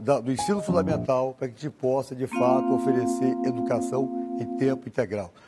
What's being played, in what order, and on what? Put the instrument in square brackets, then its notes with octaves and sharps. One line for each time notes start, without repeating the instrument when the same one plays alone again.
[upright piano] G#5
D#5
F#2
A#1
[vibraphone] A#3 C4 F4 F5